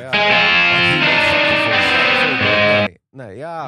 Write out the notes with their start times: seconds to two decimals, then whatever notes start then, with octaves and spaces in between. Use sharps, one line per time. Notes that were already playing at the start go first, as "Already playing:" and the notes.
0.14 G#3
0.31 C4 F4
1.02 D4 D#4
1.73 B3 C4
2.41 G#2 G#3